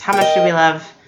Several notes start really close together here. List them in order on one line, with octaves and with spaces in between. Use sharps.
G5 A#4 D#5